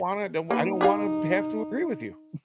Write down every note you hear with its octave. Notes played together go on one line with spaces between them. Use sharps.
A#3 D#4 B4
G4 G#4 F5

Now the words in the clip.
like, want to. I don't want to have to agree with you.